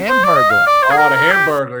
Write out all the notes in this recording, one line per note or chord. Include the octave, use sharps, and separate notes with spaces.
C5
D5
D#5
F5
D5
C5
G#4
A#4
A#4
G4